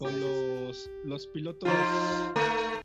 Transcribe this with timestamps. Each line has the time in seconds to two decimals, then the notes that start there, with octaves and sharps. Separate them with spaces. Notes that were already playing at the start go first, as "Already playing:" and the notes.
0.05 G4
1.65 F3 D#4 F4
2.36 A3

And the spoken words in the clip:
con gracias. los, los pilotos